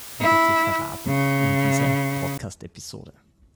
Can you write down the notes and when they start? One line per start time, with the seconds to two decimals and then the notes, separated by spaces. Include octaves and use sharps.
0.21 E4
1.08 C#3